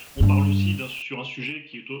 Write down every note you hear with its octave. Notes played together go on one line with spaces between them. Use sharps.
G2 D4